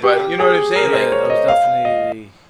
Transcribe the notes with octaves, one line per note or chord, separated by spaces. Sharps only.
G4
G#4
A#4
C5
C#5
D#5
F5
D#5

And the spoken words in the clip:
but that- you know what I'm saying? Yeah, Like that was definitely.